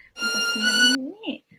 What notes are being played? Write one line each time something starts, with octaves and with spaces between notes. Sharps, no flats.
F6
F#6